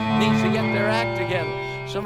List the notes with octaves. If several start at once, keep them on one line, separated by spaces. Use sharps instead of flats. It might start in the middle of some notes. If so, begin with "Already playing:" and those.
Already playing: A2 A3
D3
D3
C3
A#2 G3
C3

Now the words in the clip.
needs to get their act together. Some